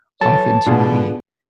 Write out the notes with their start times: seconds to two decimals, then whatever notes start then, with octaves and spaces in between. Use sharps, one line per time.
0.21 E3 F#3 A4 C#5 A5
0.67 B2 D3 B3 D4 F4 G#4